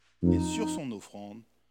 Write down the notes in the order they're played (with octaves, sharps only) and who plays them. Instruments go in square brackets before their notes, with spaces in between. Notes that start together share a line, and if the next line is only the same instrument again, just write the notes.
[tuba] F2 [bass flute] D#4